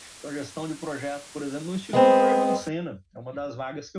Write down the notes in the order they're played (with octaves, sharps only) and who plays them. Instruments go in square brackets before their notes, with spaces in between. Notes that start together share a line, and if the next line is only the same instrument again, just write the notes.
[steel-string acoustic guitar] G#3 B3 C4